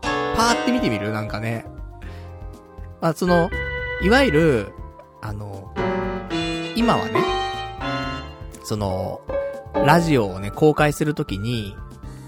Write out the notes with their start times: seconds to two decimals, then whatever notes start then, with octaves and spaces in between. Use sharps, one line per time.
0.03 B3 D4 G#4 A4 C#5
0.47 D#4 G4 C5 F#5
3.27 G1 G4
3.52 C#2 B4
4.01 C2
5.76 A#2 F#3 G3
6.30 E3 B4 F5
6.80 A3 A#3 A#5
7.15 F#4 D#5 F5 G5 C#6
7.81 C3 C#4 F5 C6
8.90 C#5
9.29 C5 C#5
9.74 G3 D4 G#4 A4 C#5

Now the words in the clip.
パーって見てみる？なんかね。まあ、その、いわゆる、あの、今はね、その、ラジオをね、公開するときに、